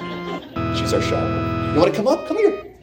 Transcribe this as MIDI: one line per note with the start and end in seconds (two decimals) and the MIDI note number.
0.01 0.38 53
0.01 0.38 84
0.56 1.82 40
0.56 1.82 44
0.56 1.82 47
0.56 1.82 64
0.56 1.82 76
0.56 1.82 87
1.85 2.01 50
2.10 2.61 75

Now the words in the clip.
She's our shy one. You want to come up? Come here.